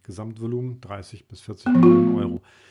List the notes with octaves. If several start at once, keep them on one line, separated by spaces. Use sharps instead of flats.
B3
F3
F4
A3